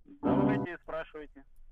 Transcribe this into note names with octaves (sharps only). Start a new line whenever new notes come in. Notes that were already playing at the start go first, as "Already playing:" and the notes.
C#2 B2 G3 B3 D4